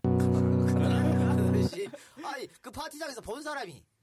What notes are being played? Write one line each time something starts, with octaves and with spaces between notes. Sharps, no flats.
F#2 B2